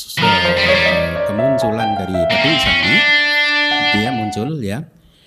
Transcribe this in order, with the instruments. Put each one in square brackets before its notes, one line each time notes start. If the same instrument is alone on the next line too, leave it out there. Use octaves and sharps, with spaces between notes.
[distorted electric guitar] E3
[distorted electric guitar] F3 [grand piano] A#4
[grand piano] C5
[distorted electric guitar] G3
[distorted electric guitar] G#3 [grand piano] C#5
[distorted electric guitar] G3
[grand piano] D#5
D5
D5
E5
G#5
G5
F5
E5
[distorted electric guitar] A#3
C#4
C4
C#4
D4
[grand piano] F#5
F#5